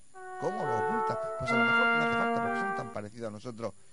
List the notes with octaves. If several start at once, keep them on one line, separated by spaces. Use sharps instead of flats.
F#4
A4
E5
A#3 F5
G4